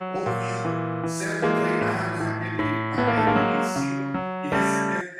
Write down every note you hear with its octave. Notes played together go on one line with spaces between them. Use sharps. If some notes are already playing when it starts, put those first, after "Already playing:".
Already playing: F#3
A#2
E3
E3
E3 G#3 A#3
A2
A2
A2
A2 B3
A#3
A3
G#3 A#3
F#3
C#3
F#3
C#3 G3 A3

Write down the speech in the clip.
ouvindo, sendo treinados naquele, naquele ensino e recebendo